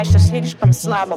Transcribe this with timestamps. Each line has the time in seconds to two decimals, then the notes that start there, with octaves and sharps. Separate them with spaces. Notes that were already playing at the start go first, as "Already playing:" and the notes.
Already playing: E3
0.10 F#2
0.64 B2
0.83 E3